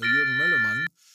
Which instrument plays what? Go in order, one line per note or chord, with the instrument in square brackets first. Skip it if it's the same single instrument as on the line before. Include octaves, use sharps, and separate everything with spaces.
[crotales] F6 A6 A#6 D7